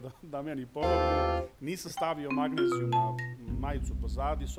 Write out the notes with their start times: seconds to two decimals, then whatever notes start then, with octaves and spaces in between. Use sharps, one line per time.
0.83 A1 D#2 F4 G4 A4 C5
1.97 G5
2.31 C4
2.58 F4
2.72 B2
2.92 A5
3.19 A#6
3.48 G1 C2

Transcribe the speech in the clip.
da, da meni pomognu. Nisam stavio magnezijum na majicu pozadi, s